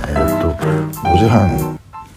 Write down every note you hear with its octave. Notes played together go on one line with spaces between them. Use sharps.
G2 E3 B3 D#4 E5
G2 D#3 F#3
G2 D#3 F#3 G5
D#3 F#3 B3